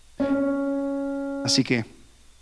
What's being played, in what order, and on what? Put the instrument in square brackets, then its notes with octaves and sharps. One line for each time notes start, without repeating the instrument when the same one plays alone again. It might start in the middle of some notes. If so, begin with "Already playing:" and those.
[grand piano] C#4